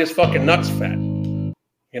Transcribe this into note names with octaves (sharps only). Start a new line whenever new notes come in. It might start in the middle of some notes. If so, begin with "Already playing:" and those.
G#1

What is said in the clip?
his fucking nuts fat. You